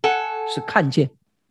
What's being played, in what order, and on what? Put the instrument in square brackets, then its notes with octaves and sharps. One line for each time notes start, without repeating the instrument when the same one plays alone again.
[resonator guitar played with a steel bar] A4 [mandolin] C#5 F#5 G#5